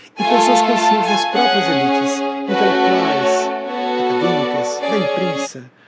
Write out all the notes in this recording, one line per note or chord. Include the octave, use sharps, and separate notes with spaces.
A3 F4 A4 G#5
A5
G#5
C#4 G#4 F#5
A3 C#4 F#4 A4 B4
C#5
B3 F#4 A4 C#5
D5
C#4 G#4 D5